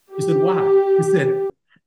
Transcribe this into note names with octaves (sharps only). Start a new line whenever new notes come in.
G4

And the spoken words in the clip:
he said, why? He said,